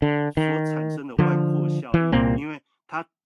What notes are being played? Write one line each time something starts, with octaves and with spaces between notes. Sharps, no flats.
D3
D#3
D3 F3
E3
C2 A#2 A#3 C4